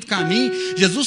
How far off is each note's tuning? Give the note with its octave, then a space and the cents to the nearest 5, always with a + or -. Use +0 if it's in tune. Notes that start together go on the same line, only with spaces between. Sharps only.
F#4 +0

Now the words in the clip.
do caminho, Jesus